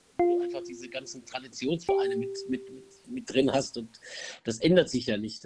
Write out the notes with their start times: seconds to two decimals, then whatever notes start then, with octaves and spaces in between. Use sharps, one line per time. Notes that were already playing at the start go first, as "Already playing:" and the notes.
0.19 F4
1.89 G4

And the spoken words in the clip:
wo du einfach diese ganzen Traditionsvereine mit, mit, mit, mit drin hast. Und das ändert sich ja nicht.